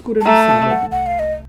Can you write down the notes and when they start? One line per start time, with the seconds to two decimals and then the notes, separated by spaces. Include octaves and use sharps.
0.21 A5
0.25 A3 A#5
0.48 A5
0.70 F#5
0.92 F#5
1.06 F5
1.19 D#5